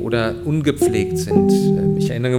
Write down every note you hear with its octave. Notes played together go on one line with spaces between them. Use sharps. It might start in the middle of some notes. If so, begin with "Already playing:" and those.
Already playing: F4
D2
F2
F2
F4
F2 F#4
E3
G#4
G3 B3 G4
D#3
D#3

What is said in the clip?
oder ungepflegt sind. Ähm, ich erinnere